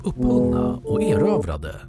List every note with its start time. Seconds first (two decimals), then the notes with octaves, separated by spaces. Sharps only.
0.17 B2 G#3 B3
0.85 G#3 D4 A4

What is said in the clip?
upphunna och erövrade